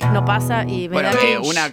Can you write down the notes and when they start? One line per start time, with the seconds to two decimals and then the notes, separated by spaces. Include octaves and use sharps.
0.01 E2 B2
1.12 B3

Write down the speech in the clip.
no pasa y me Bueno, da eh, una